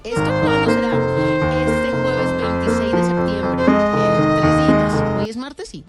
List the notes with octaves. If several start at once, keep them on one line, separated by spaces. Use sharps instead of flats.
A#4
G#1
C5
G#1
A#4
A#3 C5
F1
D#3
D#2
A#3
F1
F2
F2
A#3
F3
F2
F2
C5
G#3 D#5
F1
D#3
D#2
G#3
F1